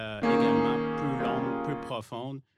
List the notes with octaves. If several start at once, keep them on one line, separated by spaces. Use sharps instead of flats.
D#3 A#3 C#4 G#4
G3 A#3 C#4 F4 G#4